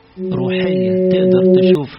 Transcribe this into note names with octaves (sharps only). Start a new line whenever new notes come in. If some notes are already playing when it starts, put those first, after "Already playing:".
F#3